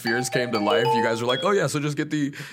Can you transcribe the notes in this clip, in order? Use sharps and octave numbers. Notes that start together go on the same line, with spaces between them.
G5
D#5
G5
A#4
A5
C5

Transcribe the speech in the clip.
fears came to life. You guys were like, oh yeah, so just get the